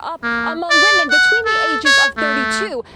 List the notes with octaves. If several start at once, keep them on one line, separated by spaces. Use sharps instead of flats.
A#3
D5
F#5
A4
C#5
A3